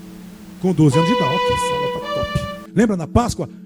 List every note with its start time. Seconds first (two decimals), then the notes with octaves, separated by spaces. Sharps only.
0.92 B4
2.04 D5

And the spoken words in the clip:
Com 12 anos de idade. Ó, que sala tá top. Lembra na Páscoa?